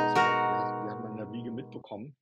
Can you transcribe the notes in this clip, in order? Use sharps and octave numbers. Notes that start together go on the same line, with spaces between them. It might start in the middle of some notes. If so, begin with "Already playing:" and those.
Already playing: B2 G#3 D#4
F#4 A#4